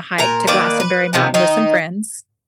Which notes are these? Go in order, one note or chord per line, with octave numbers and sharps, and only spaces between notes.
A#2 A#4 A#5
D#3 A#3 B4 D5
B4
C3 D#3 F3 B3
D#3 D#4